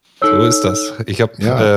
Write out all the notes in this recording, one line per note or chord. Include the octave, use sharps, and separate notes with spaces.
D#4 A4 C#5 E6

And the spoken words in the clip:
So ist das. Ich habe ja.